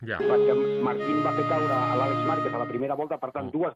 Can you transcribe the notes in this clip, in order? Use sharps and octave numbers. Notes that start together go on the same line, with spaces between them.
C#3 G#3 G#4
A#2 D3 F4 D#5